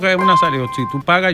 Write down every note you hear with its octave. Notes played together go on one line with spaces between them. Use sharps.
G5 C6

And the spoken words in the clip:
que una salida. Si tú pagas,